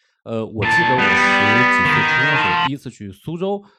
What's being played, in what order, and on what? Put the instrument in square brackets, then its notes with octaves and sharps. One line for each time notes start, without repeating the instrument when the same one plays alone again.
[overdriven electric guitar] A#2 A5
[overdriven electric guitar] G3 [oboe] B3
[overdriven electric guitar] D#3
A5 C6